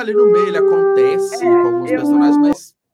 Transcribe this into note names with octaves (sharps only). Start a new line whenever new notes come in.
G#4
G4
F4
D#4
D4